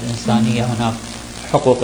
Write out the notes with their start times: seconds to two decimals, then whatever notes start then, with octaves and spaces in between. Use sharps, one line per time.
0.25 A2 A3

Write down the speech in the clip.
الإنسانية هناك حقوق